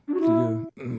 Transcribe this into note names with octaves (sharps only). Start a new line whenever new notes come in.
D4
F#4
E4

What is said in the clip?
dir